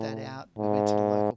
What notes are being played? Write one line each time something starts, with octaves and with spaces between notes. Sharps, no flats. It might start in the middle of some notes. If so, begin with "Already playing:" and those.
Already playing: A2
G#2